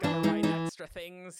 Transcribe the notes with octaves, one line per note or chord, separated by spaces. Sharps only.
E3 D4
G#3 D#4
E3 D#4